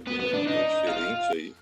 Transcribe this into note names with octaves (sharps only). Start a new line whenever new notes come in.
B3
B3
D4
D#4
F4